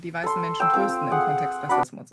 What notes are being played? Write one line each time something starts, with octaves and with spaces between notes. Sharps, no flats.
A4 C6
G5 E6
C4 F4
G#4 F#5
D4 F#4 B5